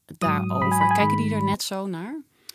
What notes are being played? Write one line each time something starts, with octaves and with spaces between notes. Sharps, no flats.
G#2 F#3 D#6
G#2 F#3 B5
G#5
B5
G#5
G#2 D#3 G#3 B5